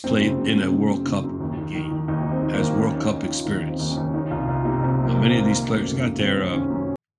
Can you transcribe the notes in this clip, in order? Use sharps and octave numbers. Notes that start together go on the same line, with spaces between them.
F#2 C4
C#3
F#2
C#3
C#3
F#2
C#3
F#2
D#2
D#3
D#3
D#3
D#2 D#4
D#2
C4
D#3
A#3
D#2
D#2 C#4
D#3
D#4
D#2
F4
D#3
D#2 D#4
D#3
C4
D#2
C#4
D#2
D#3 D#4
C2 F4
C2 F4
C3 D#4
C2 C4
C3
A#3
C2
C4
D#3
D#3 A#3
F#2 A#3
A3
F#2
A#3
D#3
D#3 C4
F#2
D#3 C#4
F#2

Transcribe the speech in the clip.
played in a World Cup game, has World Cup experience. Now, many of these players got their um,